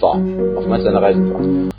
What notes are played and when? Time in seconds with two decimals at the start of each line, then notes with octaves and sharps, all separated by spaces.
0.13 F#3
0.39 A#3
0.64 F#3
0.89 A#3
1.14 F#3
1.38 C#3